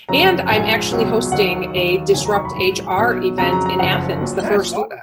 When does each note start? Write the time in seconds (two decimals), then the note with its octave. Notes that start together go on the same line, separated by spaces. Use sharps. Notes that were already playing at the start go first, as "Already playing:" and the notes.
0.09 F#1 F2 C#3 F#3 A#5
0.49 A#1 G#2 F3 G#5
0.92 C#2 B2 F#3
1.32 D#2 D#3 F#3 F#5
1.73 D#2 D#3 F#3
2.14 F1 D#2 D#3 F#3 G#5
2.25 A#5
2.35 C#6
2.45 B5
2.56 A#1 G#2 F#3 B5
2.97 B1 B2 F#3
3.38 F2 C#3 F#3 A#5
3.52 A#5
3.66 A#5
3.79 F#1 F#2 F3 F#5
4.20 A#1 A#2 F#3